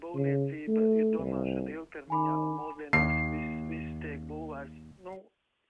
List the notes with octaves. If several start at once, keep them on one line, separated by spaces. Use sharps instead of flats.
C#3
A3
C2
D#3 G#5 B5 D6
D#2 C7